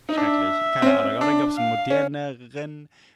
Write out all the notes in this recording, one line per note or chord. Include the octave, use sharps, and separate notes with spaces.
D#4
D4 E5
C4
C#4
D4
F5
C#4